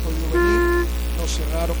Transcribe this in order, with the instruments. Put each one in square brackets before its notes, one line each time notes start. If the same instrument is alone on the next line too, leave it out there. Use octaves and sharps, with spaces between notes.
[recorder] F4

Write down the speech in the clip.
podido venir, nos cerraron